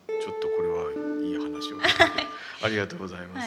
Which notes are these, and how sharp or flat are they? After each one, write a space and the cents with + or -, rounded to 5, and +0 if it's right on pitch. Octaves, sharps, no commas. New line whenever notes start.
A4 -5
D4 +25
D6 +25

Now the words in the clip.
ちょっとこれはいい話をありがとうございます。